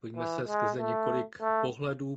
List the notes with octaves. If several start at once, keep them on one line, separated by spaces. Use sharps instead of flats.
E3
G#3
A3
A3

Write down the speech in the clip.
pojďme se skrze několik pohledů,